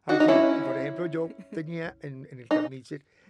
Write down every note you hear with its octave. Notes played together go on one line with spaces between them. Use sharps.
D#4 F#4
D#4
C#4 E4
D#4